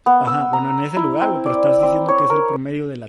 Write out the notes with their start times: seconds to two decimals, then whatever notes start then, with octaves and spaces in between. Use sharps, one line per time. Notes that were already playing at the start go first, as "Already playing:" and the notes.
0.06 B3
0.27 E6
0.53 A#5
0.97 E4
1.21 C4
1.46 D5
1.83 C4
2.08 C#5
2.30 A#4